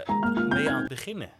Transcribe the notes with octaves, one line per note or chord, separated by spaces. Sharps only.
G#3 A#5
A#3 F6
F4 F6
C4 G6
D#4 G#6